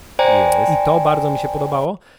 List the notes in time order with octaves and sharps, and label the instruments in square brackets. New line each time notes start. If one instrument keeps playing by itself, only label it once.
[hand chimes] C5 D5 G5 G#5 A#5